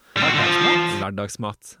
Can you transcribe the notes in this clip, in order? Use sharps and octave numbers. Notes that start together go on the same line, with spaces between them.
G3
C4
F#4
D3
F3